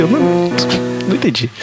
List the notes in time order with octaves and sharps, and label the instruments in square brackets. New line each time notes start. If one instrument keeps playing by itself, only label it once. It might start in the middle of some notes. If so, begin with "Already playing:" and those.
Already playing: [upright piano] B2 F#3 B3 E4
[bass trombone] F3
[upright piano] B2 F#3 B3 E4